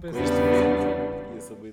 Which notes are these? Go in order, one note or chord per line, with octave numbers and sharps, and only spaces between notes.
E2 C#3 G3 B3 D4